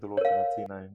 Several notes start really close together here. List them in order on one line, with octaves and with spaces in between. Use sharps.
C#5 A#4 F5